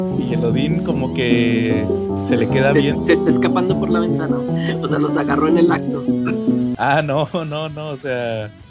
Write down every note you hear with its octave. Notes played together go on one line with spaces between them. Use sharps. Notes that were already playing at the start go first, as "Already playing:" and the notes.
Already playing: F#3
C#2
E3
D2
F#3
E2
E3
B2
A3
F#2
G3
G2
B3
C#2
G3
E2
G3
B2
C#4
D2
A3
C#3
B3
E3
F#4
D3
D4
E2
F#3
C#3
B3
B2
A3
B2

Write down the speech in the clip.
y el Odín como que se le queda bien. Se está escapando por la ventana, o sea, los agarró en el acto. Ah, no, no, no, o sea,